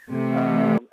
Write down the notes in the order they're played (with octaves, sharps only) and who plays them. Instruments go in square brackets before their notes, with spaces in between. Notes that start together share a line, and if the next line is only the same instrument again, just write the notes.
[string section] C3 E3 A3